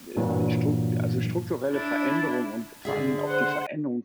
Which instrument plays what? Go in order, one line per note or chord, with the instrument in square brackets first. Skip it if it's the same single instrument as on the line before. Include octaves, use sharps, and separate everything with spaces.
[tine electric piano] G2 A#2 E3 F#3 A#3
[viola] D4 E4
[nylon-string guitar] D3 G#4 E5
[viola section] C5 F#5 C6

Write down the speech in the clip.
äh, also strukturelle Veränderung und vor allen Dingen auch die Veränderung